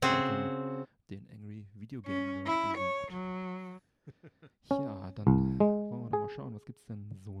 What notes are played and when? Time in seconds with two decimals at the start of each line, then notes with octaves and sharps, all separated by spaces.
0.02 C#3 C4 F#4 G#4
2.06 C#4
2.46 E4
2.78 C#5
3.12 F#3
4.71 C#4
5.27 C2
5.60 G#3
6.13 G#4